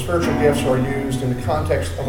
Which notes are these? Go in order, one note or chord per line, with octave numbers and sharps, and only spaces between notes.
B2 D3 A#3 B3 C#4 D#4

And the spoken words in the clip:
spiritual gifts are used in the context of